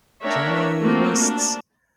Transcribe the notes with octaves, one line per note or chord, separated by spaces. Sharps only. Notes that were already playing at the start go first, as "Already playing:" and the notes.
A#3 D4 A#4 C#5 E5 G5
A3 A#3 C4 F4 F#4
D4